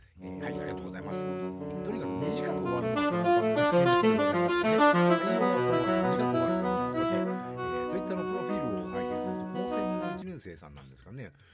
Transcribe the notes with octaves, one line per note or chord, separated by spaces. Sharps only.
F#2
D3
F#3
F#2
F#2
D3
F#3
F#2
F#2
D3
F#3
F#2
F#2
D3
F#3
F#2
F4
A3
D4
F3
F4
A3
D4
F3
F4
A3
D4
F3
F4
A3
D4
F3
E4
F#3
B3
B2
E4
F#3
B3
B2
E4
F#3
B3
B2
E4
F#3
B3
B2
F#4
B3
D#4
F#3
F#4
B3
D#4
F#3
F#4
B3
D#4
F#3
F#4
B3
D#4
F#3
F4